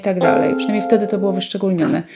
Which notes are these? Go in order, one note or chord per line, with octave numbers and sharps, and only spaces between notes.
C4 G#4 A4 F5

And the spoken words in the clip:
tak dalej. Przynajmniej wtedy to było wyszczególnione.